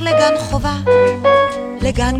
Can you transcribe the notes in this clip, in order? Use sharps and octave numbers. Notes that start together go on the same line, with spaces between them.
D#5
B4
C#5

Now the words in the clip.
לגן חובה? לגן